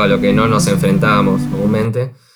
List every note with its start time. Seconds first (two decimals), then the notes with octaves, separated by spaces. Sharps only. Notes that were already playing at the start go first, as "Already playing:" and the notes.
Already playing: D#3
0.11 B3
0.34 D3
0.58 F3
0.82 D3
1.05 B3
1.29 D3
1.52 G3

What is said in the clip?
a lo que no nos enfrentábamos comúnmente.